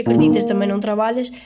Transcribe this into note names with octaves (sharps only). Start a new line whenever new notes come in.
A#2
D#3
A#3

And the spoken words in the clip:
acreditas também não trabalhas,